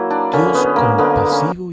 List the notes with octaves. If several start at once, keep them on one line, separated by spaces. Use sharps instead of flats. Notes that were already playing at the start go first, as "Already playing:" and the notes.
Already playing: F#3 A#3 E4
D4
D3 A#3 C#4
B3
A#3
D3 A#3 B3
C#4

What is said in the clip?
Dios compasivo